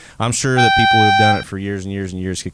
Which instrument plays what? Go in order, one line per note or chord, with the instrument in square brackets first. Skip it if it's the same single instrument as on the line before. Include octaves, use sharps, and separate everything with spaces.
[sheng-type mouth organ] G5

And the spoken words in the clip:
i'm sure that people who have done it for years and years and years could